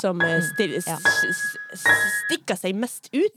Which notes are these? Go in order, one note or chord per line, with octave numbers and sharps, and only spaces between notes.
G#6
G#6
A#6
G#6